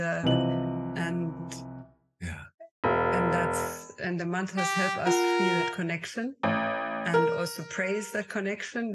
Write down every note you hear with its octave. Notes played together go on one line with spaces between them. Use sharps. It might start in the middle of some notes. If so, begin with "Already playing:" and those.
C2 C3 E3 F3 D#5 F#7
E1
G4
F4 A#4 F#5
A1
A#4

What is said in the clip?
uh, and, yeah, and that's, and the mantras help us feel that connection and also praise that connection.